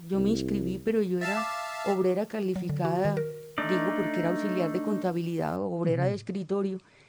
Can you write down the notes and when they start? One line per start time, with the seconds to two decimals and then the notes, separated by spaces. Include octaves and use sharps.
0.16 C2
1.21 E5 F5 A5 A6 E7
1.37 D6
2.56 F#3
2.69 D3
2.85 F#4
3.05 D#3
3.17 A#4
3.58 A3 D4 D#4 D5